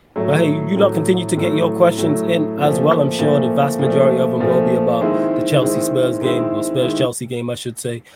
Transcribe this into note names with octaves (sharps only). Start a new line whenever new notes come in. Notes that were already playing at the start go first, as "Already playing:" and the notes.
A2 F#3 A3
A2 F#3 A3
A2 F#3 A3
A2 F#3 A3
A#2 F3 A3
A#2 F3 A3
A#2 F3 A3
A#2 F3 A3
D#3 G#3 C4 E4
D#3 G#3 C4 E4
D#3 G#3 C4 E4
D#3 G#3 C4 E4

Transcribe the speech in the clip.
But hey, you lot continue to get your questions in as well. I'm sure the vast majority of them will be about the Chelsea Spurs game or Spurs Chelsea game, I should say.